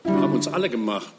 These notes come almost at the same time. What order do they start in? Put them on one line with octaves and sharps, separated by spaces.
E4 G3 D3 F#4 D4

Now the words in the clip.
haben uns alle gemacht.